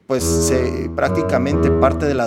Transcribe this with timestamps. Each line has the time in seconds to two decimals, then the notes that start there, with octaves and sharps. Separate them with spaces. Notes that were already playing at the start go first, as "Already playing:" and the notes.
0.19 E2
1.06 F#2
1.51 E2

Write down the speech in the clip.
pues prácticamente parte de la